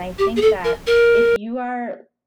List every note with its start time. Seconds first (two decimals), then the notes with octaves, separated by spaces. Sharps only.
0.18 G4
0.36 G#4
0.41 A4
0.64 A#4
0.86 A#4